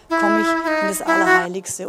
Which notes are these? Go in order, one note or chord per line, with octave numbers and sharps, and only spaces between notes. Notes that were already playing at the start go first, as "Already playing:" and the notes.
E4
E4
D#4
E4
F#4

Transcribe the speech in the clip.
komme ich in das Allerheiligste.